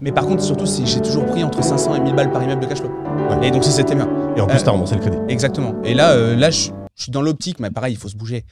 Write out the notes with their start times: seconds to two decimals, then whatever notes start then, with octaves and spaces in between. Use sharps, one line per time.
0.09 F#2 D3 F#3
0.34 G3
0.59 G3
0.83 A3
1.20 B3
1.57 D2 C#3 E3 F#4
1.76 E4
1.94 F#4
2.12 G4
2.31 F#4
3.05 D2 D3 D4
3.18 G4
3.24 F#4
3.42 F#4
3.61 E4
3.80 D4
4.04 C#4
4.29 C#4
4.54 G2 E3 B3
4.91 A3
5.27 G3
5.46 F#3
5.64 A3
5.83 C#4
6.02 G2 E3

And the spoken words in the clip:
Mais par contre, surtout, c'est j'ai toujours pris entre 500 et 1000 balles par immeuble de cash flow. Ouais. Et donc, ça, c'était bien. Et en plus, Euh, t'as remboursé le crédit. Exactement. Et là, euh, là je, je suis dans l'optique, mais pareil, il faut se bouger.